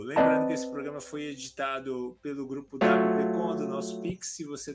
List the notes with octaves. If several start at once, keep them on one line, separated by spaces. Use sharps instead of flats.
C4 B4 D5 D#5 A5 A#5
F#3 A3 F4 C#5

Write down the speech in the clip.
Lembrando que esse programa foi editado pelo grupo WPcom do nosso Pix. Se você